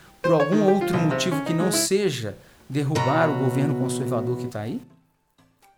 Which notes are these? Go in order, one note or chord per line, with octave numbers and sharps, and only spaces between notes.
C5
C#5
D#3
G4
F4
B1
C3
C#4
D#4
G#3
E4
B2 E3 F#4 C#5 A#5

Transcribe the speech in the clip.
por algum outro motivo que não seja derrubar o governo conservador que está aí?